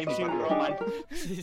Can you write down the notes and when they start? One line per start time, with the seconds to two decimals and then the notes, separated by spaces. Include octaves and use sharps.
0.07 F#4 B4 D#5
0.28 F4 G#4 A#5
0.49 D4 D#4 G4 G#4
0.68 G4 D5
0.81 A#4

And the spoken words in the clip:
fliparlo. Roman. Sí,